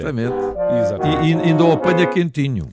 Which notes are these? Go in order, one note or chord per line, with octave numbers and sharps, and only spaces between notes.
G#2 B3 G4
F3 D5
A#2 D#3 F#4
A2 F3 F#3 D#4
B3 C#4 F4 G#4 C5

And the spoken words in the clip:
Exatamente. E, e ainda o apanha quentinho.